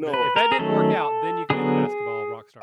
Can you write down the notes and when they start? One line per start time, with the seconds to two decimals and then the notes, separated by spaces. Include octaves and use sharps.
0.14 B4
0.36 A#4
0.52 G#4
0.59 D#3 F#3 A3 C#4 A4
1.50 D3 F#3 B3 G#4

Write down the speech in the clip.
No. if that didn't work out, then you could do the basketball rock star.